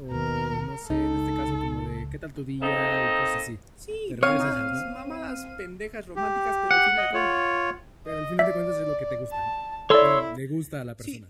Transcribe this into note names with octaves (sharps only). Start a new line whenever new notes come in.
D#2 B2 A#4
C#2 D#4 A4
A#3 C4 D#4 A4 D#5
C4 C#5 F5 D#7
G4
F#5
D#5
F4 C#5
D#5
D5 E5
A5
E4 A4 C#5 D5 C6 E6